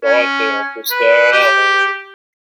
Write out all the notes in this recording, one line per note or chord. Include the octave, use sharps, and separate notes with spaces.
C#4
B4
G4